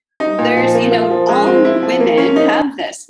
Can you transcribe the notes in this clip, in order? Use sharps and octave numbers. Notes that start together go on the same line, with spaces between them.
D#4
A#2
F3
A#3
F4
F3
G#3
C4
E4
F3
A#3
C#4
D#4